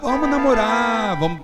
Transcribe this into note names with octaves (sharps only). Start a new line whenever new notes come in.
B3 E4 A4 G5 B5
G5 B5
F5 A5
F5 A5
G5 B5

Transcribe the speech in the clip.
Vamos namorar, vamos